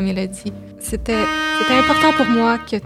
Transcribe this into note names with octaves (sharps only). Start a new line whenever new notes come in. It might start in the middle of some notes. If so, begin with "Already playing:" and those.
D#4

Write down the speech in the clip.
mélodie. C'était, c'était important pour moi que